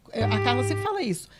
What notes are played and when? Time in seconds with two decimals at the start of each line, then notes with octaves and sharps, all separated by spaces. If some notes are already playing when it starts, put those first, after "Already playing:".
0.21 G#2 G4